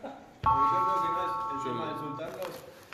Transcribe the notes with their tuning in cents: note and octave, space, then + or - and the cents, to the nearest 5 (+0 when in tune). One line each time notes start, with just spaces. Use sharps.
A5 +15 C#6 +0 E6 +20